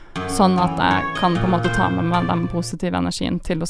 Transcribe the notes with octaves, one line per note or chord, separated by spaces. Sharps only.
F#2
E3
C#5
D#5
A#2
C5
D5